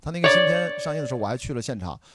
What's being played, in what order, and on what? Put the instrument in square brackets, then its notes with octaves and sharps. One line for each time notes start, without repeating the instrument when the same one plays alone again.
[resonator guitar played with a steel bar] C#5 D5